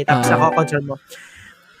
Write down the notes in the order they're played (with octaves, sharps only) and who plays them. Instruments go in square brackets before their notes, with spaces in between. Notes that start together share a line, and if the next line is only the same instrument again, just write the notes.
[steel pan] F#5
B3 D4 F#4 G5
A5
G5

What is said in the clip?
eh, tapos uh-huh. ako control mo.